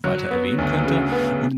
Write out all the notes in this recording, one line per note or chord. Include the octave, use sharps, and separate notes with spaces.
F#3
B3
D2
C#3
B3